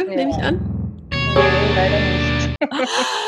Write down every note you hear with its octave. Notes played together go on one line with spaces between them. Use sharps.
B1 E2 G#2
D#2 B2 C#5
A#3 D4 G4 G#4 C#5